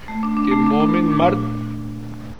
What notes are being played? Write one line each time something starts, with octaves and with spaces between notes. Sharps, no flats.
A3
D4
D4
A3
D4
D4
D4
A#2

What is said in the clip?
کہ مومن مرد